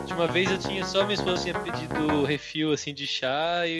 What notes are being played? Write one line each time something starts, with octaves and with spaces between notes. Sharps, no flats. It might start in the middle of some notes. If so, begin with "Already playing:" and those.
Already playing: C#2 F#4 A#4
F#3
B2
C#2 F4 G#4
C#2
F#3
B2 G#3 B3
C#2
A#3
C#2
F#3 G#3
A#3
B2
C#2 B3 D#4
F#2 B3 D#4